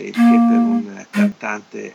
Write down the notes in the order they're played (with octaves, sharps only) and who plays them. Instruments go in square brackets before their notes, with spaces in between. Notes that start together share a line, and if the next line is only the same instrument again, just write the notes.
[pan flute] A#3
G#3